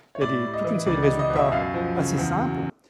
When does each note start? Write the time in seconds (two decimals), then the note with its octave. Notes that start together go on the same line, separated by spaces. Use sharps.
0.15 C#5
0.21 A2 D5
0.43 G3
0.54 D#5
0.64 E3
0.86 C#2 D5
1.02 D#5
1.08 G3
1.19 D#5
1.30 B2
1.36 E5
1.52 F#2 F5
1.74 F3
1.96 C#3
2.18 E2
2.39 F#3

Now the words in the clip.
il y a des, toute une série de résultats assez simples.